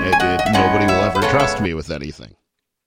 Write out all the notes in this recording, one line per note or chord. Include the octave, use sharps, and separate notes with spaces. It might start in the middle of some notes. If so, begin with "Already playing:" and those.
Already playing: G#3 C#4
G#5
D#5 F#5
D#5
E5
A2 G#3 C#4 D#5 F#5
C#5 E5
B4
C#3 G#3 B3 A4 C#5
C#5 E5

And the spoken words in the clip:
It, it nobody will ever trust me with anything.